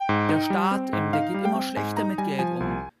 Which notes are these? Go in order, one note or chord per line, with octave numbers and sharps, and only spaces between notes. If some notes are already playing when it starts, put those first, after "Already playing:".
Already playing: G5
G#2
D#4
G3
C4
G#2
D#4 F5
G3
G5
C4
G#2 G#5
D#4 A#5
G3 G#5
F3 G#5
C2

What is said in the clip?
der Staat, ähm, der geht immer schlechter mit Geld um,